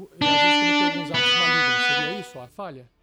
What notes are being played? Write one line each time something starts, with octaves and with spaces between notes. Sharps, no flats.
D4
B3